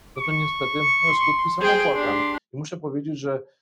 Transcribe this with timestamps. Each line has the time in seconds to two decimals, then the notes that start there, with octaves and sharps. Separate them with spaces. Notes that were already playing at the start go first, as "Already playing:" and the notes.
0.18 C#6
1.06 C6
1.60 G#4 C5 G5
1.95 D4 G4 C6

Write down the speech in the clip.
no to niestety skutki są opłakane. I muszę powiedzieć, że